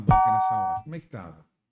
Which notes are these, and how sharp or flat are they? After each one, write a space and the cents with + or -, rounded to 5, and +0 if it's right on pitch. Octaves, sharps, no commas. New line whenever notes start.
F#5 +30 A#5 +0 D6 -35